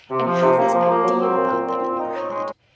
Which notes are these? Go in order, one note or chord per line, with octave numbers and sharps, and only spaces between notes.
C3
F3
C3
A#3
F3
A#3
F#3
C4
A#2
A#2
C4
A#2
D#4
C#5
G#3